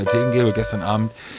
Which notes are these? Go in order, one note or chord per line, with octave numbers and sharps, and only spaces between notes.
B4 D5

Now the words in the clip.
erzählen gäbe. Gestern Abend